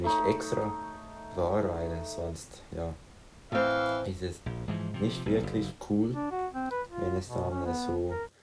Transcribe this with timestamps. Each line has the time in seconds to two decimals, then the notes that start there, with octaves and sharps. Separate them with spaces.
0.04 A3 D#4 C#5
3.52 A2 E3 C4 F5
4.46 A#1
4.68 G#2 E3 F3
4.94 C3 F3
5.26 B1
5.43 F#1
6.14 D4
6.31 F#4
6.54 C4
6.71 B4
6.88 F4
7.26 B2
7.50 C#4
7.66 B3
8.09 A#4